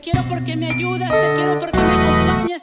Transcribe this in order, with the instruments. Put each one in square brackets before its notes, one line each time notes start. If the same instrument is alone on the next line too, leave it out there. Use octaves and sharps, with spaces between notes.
[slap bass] B2 C4
[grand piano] D7
[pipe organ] D3 [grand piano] A4 D#5
[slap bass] E1 B1 [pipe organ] E2 B4 D#5 [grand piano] A3 F#4